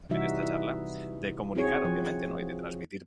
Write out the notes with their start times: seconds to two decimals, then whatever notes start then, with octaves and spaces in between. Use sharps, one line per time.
0.09 C3 E3 G3 D#4 F#4 E5
0.43 E4
1.55 C4 E4 F#4 G#4 C#5
1.85 F3